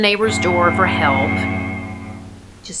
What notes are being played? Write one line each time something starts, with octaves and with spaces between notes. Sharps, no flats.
F#2 A2